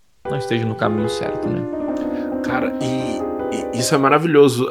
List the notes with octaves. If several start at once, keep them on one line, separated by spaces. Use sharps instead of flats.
G4 B4
F4 G#4
B4
F4 G#4
D#4 G4
D4 F4
D#4
D4
C4 D#4
B3 D4
C4
B3 D4
C4 D#4
D#4 G4
D4 F4
F4 G#4
G4 B4
B4 D5
C5 D#5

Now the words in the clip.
não esteja no caminho certo, né? Cara, e, e isso é maravilhoso.